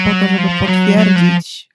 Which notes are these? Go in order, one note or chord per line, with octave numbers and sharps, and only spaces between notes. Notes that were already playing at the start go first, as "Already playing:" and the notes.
Already playing: F#3
F3
F#3
F#3
F3